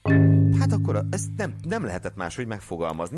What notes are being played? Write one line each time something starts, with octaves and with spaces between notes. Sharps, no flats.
G#2 D#3 C#4 G4 A6